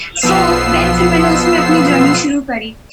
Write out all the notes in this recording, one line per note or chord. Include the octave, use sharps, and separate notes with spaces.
B1 F3 B3 E6 C7